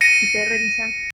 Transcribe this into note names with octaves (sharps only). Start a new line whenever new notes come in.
A#6 C#7 D#7